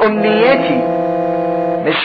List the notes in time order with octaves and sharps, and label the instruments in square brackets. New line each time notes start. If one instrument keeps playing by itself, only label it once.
[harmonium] E3 F3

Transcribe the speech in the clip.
أمنيتي. مش